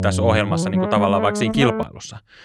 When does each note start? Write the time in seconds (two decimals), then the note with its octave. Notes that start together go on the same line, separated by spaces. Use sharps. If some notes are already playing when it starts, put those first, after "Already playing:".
Already playing: F#2
0.39 G#2
0.51 E3
0.62 F#3
0.74 F#3
0.85 G#3
0.96 G#3
1.09 G#3
1.19 A3
1.26 G#3
1.43 A3
1.55 A3
1.62 B3
1.66 A3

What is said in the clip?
tässä ohjelmassa niin kuin tavallaan vaikka siinä kilpailussa.